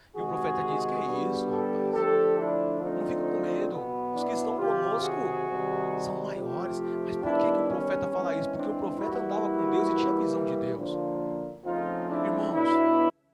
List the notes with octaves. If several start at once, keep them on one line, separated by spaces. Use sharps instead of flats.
C3 D#3 G#3 F#4 G#4
D3 G3 B3
G4 A4
D3 F3 A3 G4 A4
D4 E4
D3 F3 A3 C4 D#4 F4
B2 F#3 B3
D4 E4
C3 D#3 F#3 F4 G4
F#4 G#4
C3 D#3 G3
C3 F3 A3 F4 G4
D#3 G3 B3 D4 E4
C#4
E3 G#3 C4 C#4
C4 D4
E3 G3 A#3 E4 F#4
E3 G3 A#3
D3 F3 A#3
C#3 F3 A3 C4 D#4 F4
D4 E4
B2 F#3 B3 D4 E4